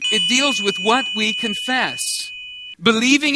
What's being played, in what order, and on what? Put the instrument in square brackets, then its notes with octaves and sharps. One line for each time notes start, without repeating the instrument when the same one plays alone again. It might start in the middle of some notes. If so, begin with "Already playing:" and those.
[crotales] D#7 F#7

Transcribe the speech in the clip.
it deals with what we confess. Believing